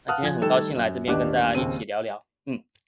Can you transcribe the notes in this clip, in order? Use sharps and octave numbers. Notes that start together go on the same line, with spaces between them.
F5 F#5 A5 D#6 F6 F#6
F3 G#5 G#6
D#3 G3 A3 A4 G5 E7
F#2
A1 D#2 D4 G4 D#5 F#6
D#1 D#2 C#3 C4 D#7